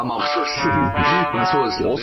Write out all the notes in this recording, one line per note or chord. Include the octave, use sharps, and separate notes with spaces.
D3
C#3
D3
F#3